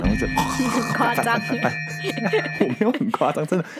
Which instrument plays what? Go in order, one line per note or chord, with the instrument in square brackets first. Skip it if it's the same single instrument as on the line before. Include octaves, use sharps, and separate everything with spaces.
[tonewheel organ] D3 D#3 F5 [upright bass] C4